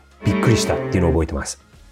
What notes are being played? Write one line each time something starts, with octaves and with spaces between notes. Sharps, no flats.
G3 A3 C#4 D#4 E4
C3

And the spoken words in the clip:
びっくりしたっていうのを覚えてます。